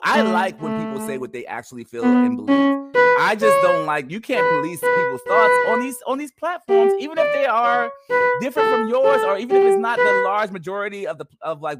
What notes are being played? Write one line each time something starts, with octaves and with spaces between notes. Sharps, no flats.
A3
A3
B3
C#4
B4
C#5
B4
B4
B4
G4
D5
C#5
B4
A4
A4
G4
B4